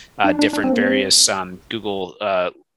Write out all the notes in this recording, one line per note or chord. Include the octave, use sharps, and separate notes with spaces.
D4
D4
D4
C4
A#3
C4